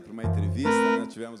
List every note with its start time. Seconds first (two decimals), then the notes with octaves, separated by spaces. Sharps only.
0.24 F#2 E3 F3
0.65 A3 C4 A#4 B4